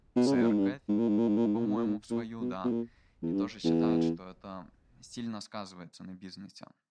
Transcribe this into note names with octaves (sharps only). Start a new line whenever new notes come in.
B2
C#3
B2
A#2
G#2
G2
G#2
A#2
G#2
A#2
G#2
A#2
G#2
A#2
G#2
A#2
G#2
A#2
B2
B2
A#2
E2
G2
E2